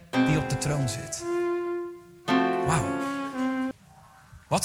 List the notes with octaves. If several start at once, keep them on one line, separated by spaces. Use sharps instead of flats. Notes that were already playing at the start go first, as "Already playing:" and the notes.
B2 G#3 C4
E4
F4
F3 A3 C4 F#4
C#4
C4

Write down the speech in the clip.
die op de troon zit. Wauw. Wat